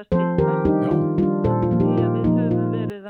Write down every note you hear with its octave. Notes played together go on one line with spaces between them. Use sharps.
F3 C4 A4 C5
D#3 G4 A#4
G3 D4 D#4 G4
D#3 F4
G3 D4 F4
A#2 A4 C5
F4
F3 A#3
D#4 G4
A#2 F4
F3 A#3 D#4
A#2 F4